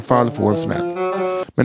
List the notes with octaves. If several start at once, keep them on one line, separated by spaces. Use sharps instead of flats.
C#3
D3
D#3
E3
F3
F#3
G3
F#3